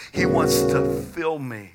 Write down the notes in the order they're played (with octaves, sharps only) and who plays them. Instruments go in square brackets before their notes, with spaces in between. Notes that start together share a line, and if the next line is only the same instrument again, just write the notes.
[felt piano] D#1 A2 B3 [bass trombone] C#3 [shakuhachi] F#4 [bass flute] A#4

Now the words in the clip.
He wants to fill me.